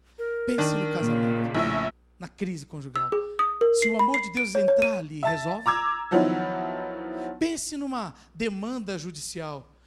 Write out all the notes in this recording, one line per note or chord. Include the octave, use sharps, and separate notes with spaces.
A#4
D#3 D4
A#2 C#3
A#1 A2 E5
E6
G#4
D#6
A#4
C7
B5
C7
D7
C#5
C#5
D#7
E5 A5 A6
A#5 D6 E6 G#6
D#3 F3 F#3 B3 D#4 E4